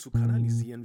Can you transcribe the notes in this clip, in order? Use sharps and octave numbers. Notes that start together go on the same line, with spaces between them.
A#2